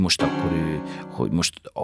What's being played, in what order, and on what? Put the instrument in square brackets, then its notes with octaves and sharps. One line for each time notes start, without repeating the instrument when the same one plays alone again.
[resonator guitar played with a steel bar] D#3 F#3 C#4 D4 C5 C#5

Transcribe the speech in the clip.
most akkor ő, hogy most